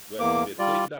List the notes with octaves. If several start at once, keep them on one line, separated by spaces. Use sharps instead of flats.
E2 A#3 D6
G3 F4 D5